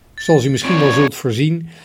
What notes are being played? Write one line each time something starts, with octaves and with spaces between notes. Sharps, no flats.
A6
C4 F4 C#5 D5